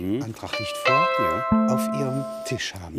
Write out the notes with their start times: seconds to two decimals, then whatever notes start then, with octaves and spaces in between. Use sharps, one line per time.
0.53 D5
0.85 C5 E5
1.52 A3